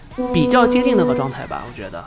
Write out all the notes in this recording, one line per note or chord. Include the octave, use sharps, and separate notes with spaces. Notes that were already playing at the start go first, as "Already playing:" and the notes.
B3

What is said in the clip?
比较接近那个状态吧，我觉得。